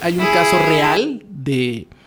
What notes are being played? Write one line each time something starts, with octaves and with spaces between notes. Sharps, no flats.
E4 G#4